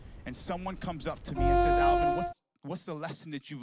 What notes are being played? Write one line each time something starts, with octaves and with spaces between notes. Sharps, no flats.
F#1 F4